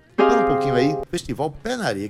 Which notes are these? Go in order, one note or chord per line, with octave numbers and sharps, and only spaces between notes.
C4 G4 G#4 D#5 F5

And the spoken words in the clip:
Fala um pouquinho aí, Festival Pé na Areia.